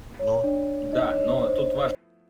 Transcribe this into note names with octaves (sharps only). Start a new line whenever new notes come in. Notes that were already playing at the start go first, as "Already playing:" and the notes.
C#5
D4 D5
D#4 D#5
C#5
C5
C5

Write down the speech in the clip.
но... Да, но тут важно